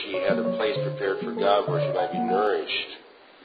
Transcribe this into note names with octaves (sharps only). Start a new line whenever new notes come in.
C#5
F#3 A#3
C#5
D3 C5
G#4
F#3 A#3
A4
D3 D#5
D5
C#5
D5
F#5
F#3 A#3
F#5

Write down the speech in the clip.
she had a place prepared for God where she might be nourished.